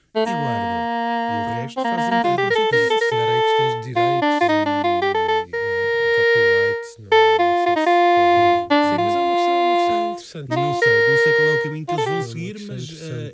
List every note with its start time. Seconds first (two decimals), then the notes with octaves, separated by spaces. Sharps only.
0.16 A3
0.26 A#3
1.77 C4
1.84 A#3
1.97 A#3
2.11 A#3
2.24 F4
2.38 G4
2.50 A#4
2.55 A4
2.72 A#4
2.90 A4
3.01 A#4
3.11 A4
3.96 F4
4.21 D4
4.41 F4
4.48 D#4
4.66 D4
4.84 F4
5.02 G4
5.14 A4
5.28 A4
5.53 A#4
7.12 A4
7.39 F4
7.66 F4
7.76 D#4
7.86 F4
8.71 D4
8.98 F4
10.51 D#4
10.56 F4
10.82 A#4
11.88 F4
11.98 A4
12.06 G4